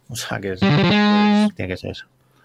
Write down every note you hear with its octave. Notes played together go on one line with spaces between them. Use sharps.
G3
D3
G3
F3
G#3